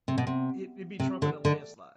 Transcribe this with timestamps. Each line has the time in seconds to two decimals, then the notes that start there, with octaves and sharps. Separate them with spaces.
0.08 C3
0.18 B2
0.27 C3
1.00 C3
1.22 D3
1.45 D3